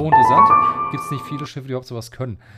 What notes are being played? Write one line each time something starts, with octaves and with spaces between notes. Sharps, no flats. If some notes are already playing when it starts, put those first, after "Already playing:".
A5
B5
C#6
D6